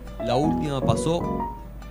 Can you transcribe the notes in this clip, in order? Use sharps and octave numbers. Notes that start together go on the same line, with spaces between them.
E5
F#5
E2 B2 F#3 G#5
E2 C#3 F#3 A#3 C#5
B4
C#2 C#3 F#3 A#3 B5
A#5